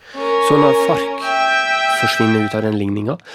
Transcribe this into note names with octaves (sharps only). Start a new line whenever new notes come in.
C#4 A#4
E5 G5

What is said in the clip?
Så når FARC forsvinner ut av den ligninga,